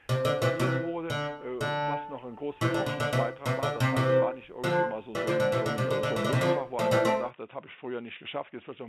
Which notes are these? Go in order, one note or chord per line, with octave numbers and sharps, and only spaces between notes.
C3
D3
C3 E3
C3 E3
D3
D3
C3 E3
D3
D3
D3
C3 E3
C3 E3
D3
C3
C3 E3
D3 F3
E3 G3
D3 F3
D3
C3 E3
D3
C3
D3
D3
E3
D3
C3 E3
D3 F3
F3 A3
E3 G3
A3 C4